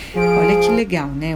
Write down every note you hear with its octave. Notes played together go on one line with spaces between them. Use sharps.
F3 G#4 D7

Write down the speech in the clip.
olha que legal, né?